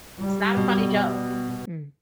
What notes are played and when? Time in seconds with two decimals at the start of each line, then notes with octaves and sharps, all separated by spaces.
0.19 G3
0.57 B2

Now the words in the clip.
It's not a funny joke. Mm.